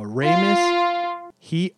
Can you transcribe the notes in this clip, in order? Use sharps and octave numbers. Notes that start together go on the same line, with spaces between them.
F4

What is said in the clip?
Ramis, he